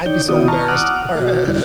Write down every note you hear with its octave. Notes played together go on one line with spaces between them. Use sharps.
D#4 C#5 D5 G5 G6
D#3 B3 E4 F#4 D5 D#6
A5 A#5 C#6 F6
F#5 D6 D#6 F6 F#6
B2 F#4
E2 D3 G3 E4